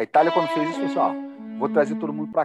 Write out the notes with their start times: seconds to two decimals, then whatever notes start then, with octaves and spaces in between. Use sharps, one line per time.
0.16 E4
0.76 C#4
1.36 A3